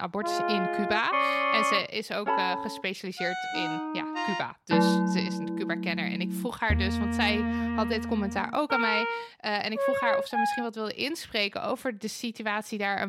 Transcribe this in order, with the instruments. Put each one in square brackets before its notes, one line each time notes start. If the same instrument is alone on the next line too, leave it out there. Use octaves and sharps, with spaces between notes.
[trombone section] G#3 F4
[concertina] C#4 D5 C6 C#6 D#6
[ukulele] C#4 A4 A5 B5
[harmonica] F#5
[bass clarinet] D#4
[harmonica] F4 A#5
[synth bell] F#3 A3 E4
[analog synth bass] E2 [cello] A#3
[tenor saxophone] A#4
[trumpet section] C#5
G#5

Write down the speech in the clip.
abortus in Cuba. En ze is ook eh, gespecialiseerd in ja, Cuba. Dus ze is een Cuba-kenner. En ik vroeg haar dus, want zij had dit commentaar ook aan mij. en ik vroeg haar of ze misschien wat wilde inspreken over de situatie daar en